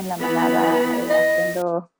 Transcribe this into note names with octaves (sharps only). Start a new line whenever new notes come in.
E3 B3 B5
D#5